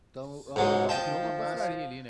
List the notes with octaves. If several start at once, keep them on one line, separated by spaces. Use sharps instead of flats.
C#2 G#2 F#3 G#3
F3 D#5 G5 A5